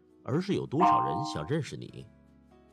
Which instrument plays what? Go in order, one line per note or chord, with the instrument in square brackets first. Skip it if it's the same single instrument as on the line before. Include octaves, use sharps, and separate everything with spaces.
[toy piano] D#4 F5 G5 A#5 C6 D6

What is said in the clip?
而是有多少人想认识你？